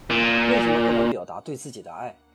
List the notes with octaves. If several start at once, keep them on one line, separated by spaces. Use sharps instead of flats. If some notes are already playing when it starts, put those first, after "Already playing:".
A#2